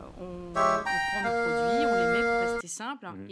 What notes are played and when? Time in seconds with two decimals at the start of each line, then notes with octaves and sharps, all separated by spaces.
0.56 G#3 G4 C#5 E5
0.86 G5 A#5
1.24 A#3 F5